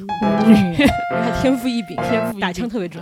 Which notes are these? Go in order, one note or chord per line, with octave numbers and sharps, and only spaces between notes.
G#5
C3 E3 G#5
G5
G5
F5
C3 F3
A#2 F3 F5
E5